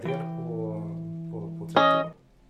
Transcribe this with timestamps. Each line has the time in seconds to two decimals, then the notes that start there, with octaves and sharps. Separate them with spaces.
0.05 E3 G5
1.76 C#4 D#5